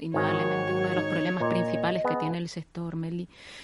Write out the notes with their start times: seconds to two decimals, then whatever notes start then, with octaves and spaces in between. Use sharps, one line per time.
0.14 G#1 D#3 F#4 C#5 G#5
0.94 D#4
1.40 A#2 D#5
2.04 B3 G#4